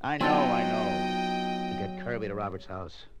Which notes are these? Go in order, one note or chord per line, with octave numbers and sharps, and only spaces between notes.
F#3 B3 C4 D#4 F4 D#5 G5 A5